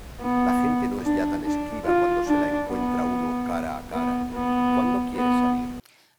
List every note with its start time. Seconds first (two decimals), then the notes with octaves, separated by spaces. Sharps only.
0.21 B3
1.03 D4
1.45 D4
1.85 F4
2.26 D4
2.68 B3
3.92 B3
4.32 B3
5.15 B3